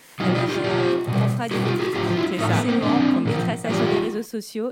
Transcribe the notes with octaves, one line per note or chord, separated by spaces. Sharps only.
B2 F#3 D#4 F4
D#4 F4
F4 G4
B2 F#3 F4 G4
B2 G3
B2 G3 F#4 G#4
F4 G4
F#4 G#4
A2 F3 F4 G4
F4
E4 F#4
A2 F3 D#4 F4
A3 B3
A#3 C4
A#2 F3 C4 D4
A#2 F3
A2 E3 G3 F4 G4